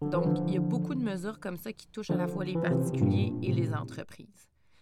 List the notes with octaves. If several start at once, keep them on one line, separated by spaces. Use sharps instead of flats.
D3
E3
D3 F3
D3 F3
E3
F3
C3 E3
C3
G2 A#2
A2 C3